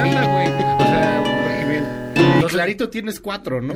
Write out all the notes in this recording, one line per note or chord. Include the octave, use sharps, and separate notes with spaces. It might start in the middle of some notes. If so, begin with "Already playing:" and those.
Already playing: C#3 F#3 C#4
G#4
G#4
B2 G#3 D4 A4
B4
D5
C#3 F3 B3 D4 A5